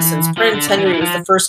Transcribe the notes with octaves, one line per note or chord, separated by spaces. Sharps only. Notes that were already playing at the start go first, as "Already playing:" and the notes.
Already playing: E3
F3
D3
D3
E3
D3
E3
F3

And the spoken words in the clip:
since Prince Henry was the first